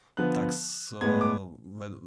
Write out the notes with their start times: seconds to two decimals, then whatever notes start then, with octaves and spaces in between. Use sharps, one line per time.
0.17 D3 F3 B3 F#6
1.01 A2 G#3 B3 G#6
1.21 D6